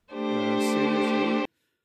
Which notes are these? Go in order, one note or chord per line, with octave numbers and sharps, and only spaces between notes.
A3 D4 G4 C5